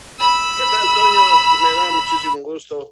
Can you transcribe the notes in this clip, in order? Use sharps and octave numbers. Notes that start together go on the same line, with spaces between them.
B5 E6